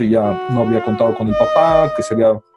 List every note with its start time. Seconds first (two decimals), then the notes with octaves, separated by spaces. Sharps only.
0.22 F#4
1.30 D#5